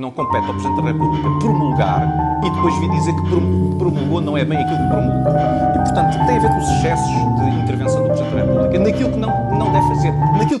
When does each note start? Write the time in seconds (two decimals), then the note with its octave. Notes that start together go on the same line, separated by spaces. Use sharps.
0.19 C6
0.29 G2 A#5
0.53 G2
0.65 A#5
0.77 D#3
1.00 D2 A#5
1.24 D2 C6
1.48 D3 A5
1.71 D#2 G5
1.88 G5
1.95 D#2 F#5
2.19 D#3 A5
2.42 F#2 C6
2.58 C6
2.66 F#2 A#5
2.89 D#3 A5
3.13 F#2
3.37 F#2
3.61 D3
3.84 G2
4.08 G2
4.32 D#3
4.54 D#3 F#5
4.79 C2
4.91 D#5
5.02 C2
5.26 D#3 D5
5.35 F#5
5.44 D#5
5.50 C2
5.62 F#5
5.73 C2
5.79 G5
5.90 F#5
5.97 D#3 G5
6.20 D2 A5
6.34 A5
6.44 D2 G5
6.67 C2 F#5
6.91 C2 A5
7.14 A#2 A5
7.38 G2 G5
7.62 G2
7.85 D#3 C5
8.09 D#3 D5
8.33 C2 C5
8.40 D5
8.48 C5
8.56 C2 D#5
8.72 C5
8.80 C2 D5
9.04 C2 D5
9.27 A#2 G5
9.51 D2 A#5
9.67 A5
9.75 D2 A#5
9.98 D3 G5
10.22 D#3 A5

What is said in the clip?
não compete ao Presidente da República promulgar e depois vir dizer que o que promulgou não é bem aquilo que promulgou. E, portanto, tem a ver com os excessos de intervenção do Presidente da República naquilo que não, não deve fazer. Naquilo